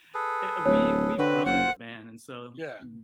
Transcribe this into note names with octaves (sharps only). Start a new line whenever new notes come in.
G#4 A4 B4
D1 C#5
D3 C4 F#4 B4
F#1 F4 C5 F#5